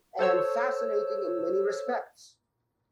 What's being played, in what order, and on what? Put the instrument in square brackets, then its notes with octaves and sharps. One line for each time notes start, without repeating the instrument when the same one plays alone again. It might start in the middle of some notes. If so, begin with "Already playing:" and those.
[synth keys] A4 C5 C#5 E6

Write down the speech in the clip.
and fascinating in many respects